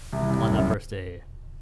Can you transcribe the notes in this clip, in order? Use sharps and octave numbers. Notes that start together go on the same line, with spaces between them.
C2
C2
F#2